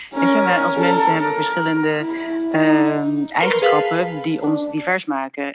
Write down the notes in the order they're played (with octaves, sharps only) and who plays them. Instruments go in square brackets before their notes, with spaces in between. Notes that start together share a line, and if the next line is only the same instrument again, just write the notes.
[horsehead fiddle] C#4 A#4
A4 A#4
A#4
E4
D#4
[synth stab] A#4 B4 C6 C#6 F6
G#4 B4 F5 A5 B5
D4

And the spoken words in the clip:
Weet je, wij als mensen hebben verschillende ehm, eigenschappen die ons divers maken.